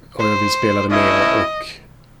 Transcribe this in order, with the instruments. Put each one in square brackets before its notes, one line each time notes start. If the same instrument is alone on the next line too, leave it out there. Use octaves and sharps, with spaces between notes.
[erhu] C5
[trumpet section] A3 C#4 E4 [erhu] D#5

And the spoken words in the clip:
Och jag vill spela det mer och